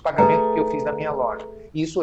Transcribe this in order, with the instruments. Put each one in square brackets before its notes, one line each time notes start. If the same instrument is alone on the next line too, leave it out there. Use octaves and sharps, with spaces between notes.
[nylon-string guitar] A3 G#4 [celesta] B4 A#5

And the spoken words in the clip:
pagamento que eu fiz na minha loja. Isso